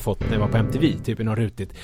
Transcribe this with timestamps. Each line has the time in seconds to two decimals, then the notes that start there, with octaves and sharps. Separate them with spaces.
0.20 D1 G#2 C3